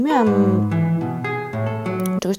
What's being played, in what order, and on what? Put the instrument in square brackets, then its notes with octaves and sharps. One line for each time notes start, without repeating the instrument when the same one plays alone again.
[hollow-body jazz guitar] B4
G#2
E3
B2
G#4
A2
A4
F#3